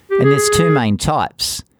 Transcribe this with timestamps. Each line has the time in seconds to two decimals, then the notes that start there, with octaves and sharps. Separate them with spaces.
0.11 G4
0.24 G#4
0.36 G#4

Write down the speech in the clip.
And there's two main types